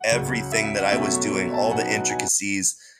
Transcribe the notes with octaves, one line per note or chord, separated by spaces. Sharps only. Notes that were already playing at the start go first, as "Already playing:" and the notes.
Already playing: F#5
C#2 C#3 F#3
E5
E5
F#5
B2 F#3 A3 C#4 E5
A5
G#5
B2 F#3 B3 D#4 F#5
G#5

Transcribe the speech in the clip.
everything that I was doing, all the intricacies,